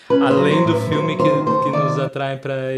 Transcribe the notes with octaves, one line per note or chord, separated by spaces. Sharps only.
C#4 B4
C5
F#3
C5
A2
B4
F#3 C5
D#3 C5
A3 C5
D#3 D5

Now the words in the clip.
além do filme que, que nos atraem para